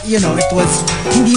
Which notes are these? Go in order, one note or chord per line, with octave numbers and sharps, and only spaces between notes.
B2 F3 D#4 F4 G4
C#5 F5 F#5
E2 D3 F3 B3 G4 A4
D2 G#3 F#4 B4 G5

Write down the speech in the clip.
you know, it was hindi